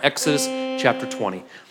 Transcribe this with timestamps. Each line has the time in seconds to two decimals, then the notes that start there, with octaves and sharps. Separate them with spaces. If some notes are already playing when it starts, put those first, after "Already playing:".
0.21 C4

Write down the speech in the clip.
Exodus chapter 20.